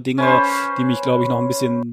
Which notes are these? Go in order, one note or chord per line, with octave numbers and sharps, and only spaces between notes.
C#4 B4 C5